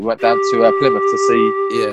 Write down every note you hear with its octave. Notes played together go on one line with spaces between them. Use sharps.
G4